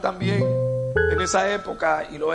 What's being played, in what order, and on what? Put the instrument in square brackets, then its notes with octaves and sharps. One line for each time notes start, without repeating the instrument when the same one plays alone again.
[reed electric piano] A#2 F3
B2 C5
E2 G#4 A4 F#6 G#6
E6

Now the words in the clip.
también en esa época y lo